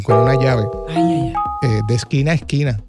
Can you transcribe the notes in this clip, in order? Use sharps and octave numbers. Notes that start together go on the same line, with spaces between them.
G4 A#4 B4 E5 G#5 D6
E4 F5
G#5 D#6